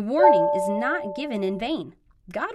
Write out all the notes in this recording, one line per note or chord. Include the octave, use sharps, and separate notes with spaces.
D5 A5